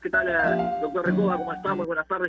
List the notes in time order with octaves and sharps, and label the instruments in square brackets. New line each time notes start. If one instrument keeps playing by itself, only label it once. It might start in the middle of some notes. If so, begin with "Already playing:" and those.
[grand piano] E5
E5
F5
[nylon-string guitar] F3 A#3 D4 G4 [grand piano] E5
[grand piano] F5
[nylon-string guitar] D#2 D3 F#3
[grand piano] G5
F#5
[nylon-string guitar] D3 G3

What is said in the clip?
¿Qué tal, eh, doctor Recoba? ¿Cómo está? Muy buenas tardes.